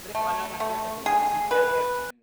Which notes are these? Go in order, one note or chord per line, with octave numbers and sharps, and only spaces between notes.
A3
A3
G#4
B4